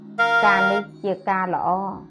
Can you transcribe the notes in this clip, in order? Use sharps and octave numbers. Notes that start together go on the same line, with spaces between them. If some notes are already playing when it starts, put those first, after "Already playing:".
A#4 F5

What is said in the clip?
ការនេះជាការល្អ